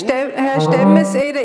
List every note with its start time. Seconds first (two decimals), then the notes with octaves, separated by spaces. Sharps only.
0.56 D#3
0.67 E3
0.78 G3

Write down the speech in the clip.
Stem Herr Stemmeseder,